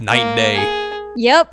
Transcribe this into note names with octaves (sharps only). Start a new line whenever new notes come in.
A#3
G#4